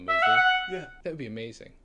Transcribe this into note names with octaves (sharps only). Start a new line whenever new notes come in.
E5
F#5
F#5